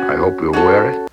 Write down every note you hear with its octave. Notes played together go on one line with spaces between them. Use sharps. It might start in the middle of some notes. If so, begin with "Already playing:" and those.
Already playing: C#4 F#4
C#4 F#4 A4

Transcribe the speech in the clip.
I hope you'll wear it.